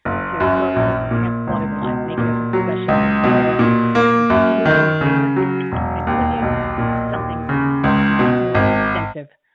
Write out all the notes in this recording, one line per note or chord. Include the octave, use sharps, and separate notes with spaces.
F#1
F#2
A#1
A#2
C#2
B2
A#2
F#3
C#2
B2
A#2
A#3
F#2
D#3
C#3
F#3
E1
D#2
B1
A#2
D#2
C#3
C#2
B2
G#1